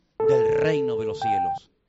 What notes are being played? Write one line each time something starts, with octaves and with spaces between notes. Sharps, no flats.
A4
G5